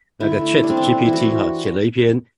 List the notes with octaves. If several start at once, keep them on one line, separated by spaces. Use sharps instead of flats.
D3 E4
A3
G3 D4
C4
D4
G3
E3 E4
F#4